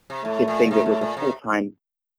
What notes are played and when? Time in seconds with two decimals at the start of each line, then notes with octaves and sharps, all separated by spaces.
0.10 C3
0.24 A2 A3
0.48 A#2
0.71 C3 A3
0.86 A2
1.01 A#2
1.17 C3